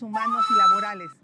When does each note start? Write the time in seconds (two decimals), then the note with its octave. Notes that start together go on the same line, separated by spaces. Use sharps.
0.14 A5
0.19 C#6
0.25 D6
0.31 D#6
0.37 E6